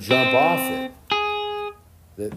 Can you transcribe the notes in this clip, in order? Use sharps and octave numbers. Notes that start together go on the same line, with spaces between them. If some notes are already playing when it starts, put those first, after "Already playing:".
C4
G#4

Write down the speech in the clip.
jump off it. That